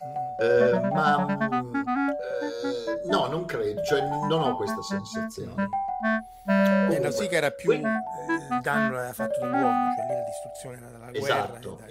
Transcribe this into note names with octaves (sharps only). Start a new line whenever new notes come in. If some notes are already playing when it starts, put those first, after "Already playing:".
Already playing: D5 F#5
F#5
C#5
C#5
A3 D5
F#3
E5
G3
F#3 G5
G3 A5
F#3
G3
A3
B3
C#4
B3
C#4 F#5
D5
B4
C#5
D4
C#4
E4 D5
D4 E5
D5
F#5
G5
A5
G3 B5
G5
B3
A5
A3 C#6
G3
A3
G3 B5
G5
F#5
A3
G3 E5
D5
C#5
B4
C#5
B4
C#5
A3 E5
F#5
A5
B4
E4
B3
A3
A3 C#5
D5
B3 F#5
C#4 G5
B3 G5
G5
F#5
E5
D5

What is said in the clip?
Mm. Eh, ma mm, eh, no, non credo, cioè non ho questa sensazione. Mm. Comunque, eh, Nausicaa era più quel... il danno era fatto dall'uomo, cioè lì la distruzione era dalla esatto, guerra.